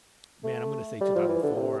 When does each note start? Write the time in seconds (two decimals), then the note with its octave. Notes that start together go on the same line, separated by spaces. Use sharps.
0.44 A3
1.00 G3
1.15 F3
1.28 E3
1.43 D3
1.56 C3